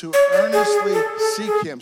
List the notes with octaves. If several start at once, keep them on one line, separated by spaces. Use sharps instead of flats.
C#5
D5
G#4
G#4
A4
A4
G#4